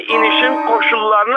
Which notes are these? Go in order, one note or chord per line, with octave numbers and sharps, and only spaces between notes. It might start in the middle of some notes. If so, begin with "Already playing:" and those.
D4 D#4 G5 C6 C#6